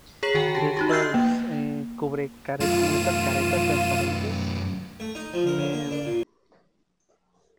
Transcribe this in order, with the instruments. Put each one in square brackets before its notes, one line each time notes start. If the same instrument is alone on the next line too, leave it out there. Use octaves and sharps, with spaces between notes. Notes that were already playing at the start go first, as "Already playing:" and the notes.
[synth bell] G#4 C#5 A#5 C7 F#7
D#3 F#4 G5 G#5
G4 A5
D#4 F#4 G4
D#5 E5 E6 F6 G6 C7
[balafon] A#3
[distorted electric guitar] F#2 A3 [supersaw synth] F4 D#7 E7
[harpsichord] A3
D#4
F3
A#4
C#3
A#3
D4
A#2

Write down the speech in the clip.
de estos eh, cubre estas caretas transparentes. Eh,